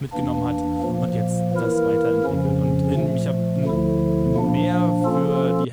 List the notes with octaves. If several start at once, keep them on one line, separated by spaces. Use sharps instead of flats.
E2 E3 A#3 D4
A#2 F3 A#3
E3 A#3 E4 A#4
F2 C#3 F3 C#4
A#2 F3 A3
D2 D3 F3 A3 E4
A#2 F3 A#3 D4
F3 A#3 C#4 F4 A4